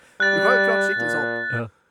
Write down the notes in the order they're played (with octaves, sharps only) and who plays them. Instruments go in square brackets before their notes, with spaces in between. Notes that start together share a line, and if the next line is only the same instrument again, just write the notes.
[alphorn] G3 [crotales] F#6 A6
[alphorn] A#2